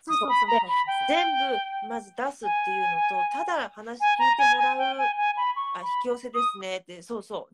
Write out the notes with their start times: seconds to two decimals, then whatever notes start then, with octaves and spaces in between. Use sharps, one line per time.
0.09 D#6
0.29 B5
0.48 A#5
0.68 B5
0.87 G5
2.44 G#5
4.01 G#5
4.19 A#5
4.38 G#5
4.59 G#5
4.78 G5
4.98 G#5
5.17 G#5
5.37 B5
5.56 C#6
5.82 B5
6.34 D#6